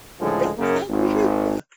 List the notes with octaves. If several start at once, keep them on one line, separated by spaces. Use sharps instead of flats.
C#2 A2 D3 F3 G#3
F#2 C#3 A#3
G#1